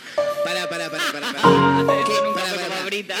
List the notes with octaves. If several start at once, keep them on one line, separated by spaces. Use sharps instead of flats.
D5
F#2 C#3 A#4 C6 F6
C#5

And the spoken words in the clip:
Pará, pará, pará, pará, pará. Eso nunca fue papa frita.